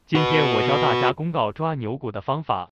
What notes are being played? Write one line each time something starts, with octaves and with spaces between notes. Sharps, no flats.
F#4 B4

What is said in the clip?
今天我教大家公告抓牛股的方法。